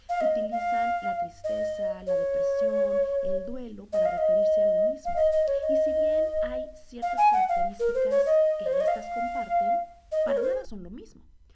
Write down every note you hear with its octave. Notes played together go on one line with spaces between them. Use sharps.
F5
D#5
F5
D#5
C#5
D#5
F5
D#5
F5
D#5
D#5
C#5
D#5
F5
G#5
F#5
F5
A#4
C5
C#5
D#5
C5
C#5
D#5
F5
D#5
C#5
A#4
C5